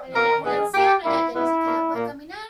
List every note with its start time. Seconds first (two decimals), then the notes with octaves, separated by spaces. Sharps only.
0.14 B2 A#3 A#4
0.45 A#2 G#3 B3 G#4
0.74 A#2 A#3 G4
1.04 A#2 G3 A#3 E4
1.34 B2 G#3 B3 E4
1.64 B2 A#3
1.94 A#2 A#3